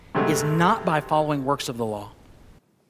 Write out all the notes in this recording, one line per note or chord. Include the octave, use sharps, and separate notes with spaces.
G2 C3 F#3 G#3 A3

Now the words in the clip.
is not by following works of the law,